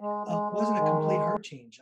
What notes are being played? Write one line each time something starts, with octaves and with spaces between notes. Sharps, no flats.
G#3
G#3
G#3
D#3
G#3